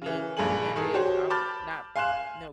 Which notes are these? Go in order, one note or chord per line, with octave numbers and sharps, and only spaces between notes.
C#3 E3
A#1 G2 G#4 A4 G#5 F#7
D#3 G#4 A4
F#4 G4 C5 C#5
A5 B5 D6 F6 G6 A6
F5 G#5 C6 F6 F#6 E7